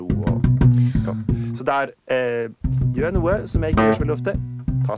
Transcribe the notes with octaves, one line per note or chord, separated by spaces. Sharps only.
G#2
A#2
B2
B2
A2
A#2
C3
B2
A2
A#2
A2
G#2
G#2
A2
B2
B2
C3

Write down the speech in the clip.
ro og så. Så der eh, gjør jeg noe som jeg ikke gjør så veldig ofte. Ta